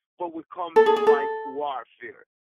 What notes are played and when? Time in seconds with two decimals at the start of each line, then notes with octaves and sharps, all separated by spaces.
0.76 A4
0.86 G#4
0.96 G#4
1.07 A4